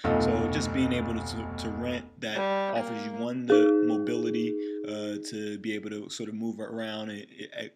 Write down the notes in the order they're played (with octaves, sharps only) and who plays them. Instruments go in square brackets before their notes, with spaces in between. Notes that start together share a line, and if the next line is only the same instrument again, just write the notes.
[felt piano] F1 D2 B2 F4 A4 D#5
[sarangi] G3
A#3
[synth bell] D#4 G#4